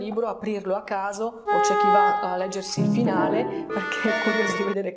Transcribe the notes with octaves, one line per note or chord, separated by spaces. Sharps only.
G#4
C#3 E3 F3 G#3
A3 C4 D#4 E4 A4 A#4
D4 E4 D#5 A5 B5
E4 F#4 G4
D4 A4
A#4 E5 C#6